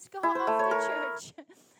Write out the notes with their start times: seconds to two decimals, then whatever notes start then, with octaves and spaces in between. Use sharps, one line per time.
0.23 E4
0.35 C5
0.47 A3
0.59 C#5
0.71 A#4